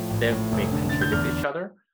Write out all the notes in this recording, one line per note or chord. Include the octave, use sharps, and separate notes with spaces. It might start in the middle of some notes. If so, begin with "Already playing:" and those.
Already playing: A2 F3
A1
A2
F1
D3
D3 A6
G6
E2 F6